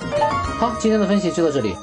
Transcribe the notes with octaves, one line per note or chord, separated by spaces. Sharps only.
D5
A5
C#6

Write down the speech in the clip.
好，今天的分析就到这里。